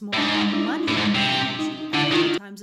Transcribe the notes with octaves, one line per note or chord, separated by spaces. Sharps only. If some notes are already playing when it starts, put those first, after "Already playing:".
A2
G#2 D4
D#4
D4 E4
D#4
A2 D4
G#2
C3
D#4
D3 D4 E4
D#3 D#4 F4